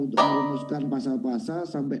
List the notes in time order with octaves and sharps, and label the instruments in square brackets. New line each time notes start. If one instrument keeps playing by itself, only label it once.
[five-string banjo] A#4 D5 D#5 G5 B5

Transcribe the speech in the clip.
untuk merumuskan pasal-pasal sampai